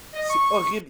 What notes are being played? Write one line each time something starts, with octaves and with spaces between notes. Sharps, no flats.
D#5
C#6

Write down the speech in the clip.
c'est horrible.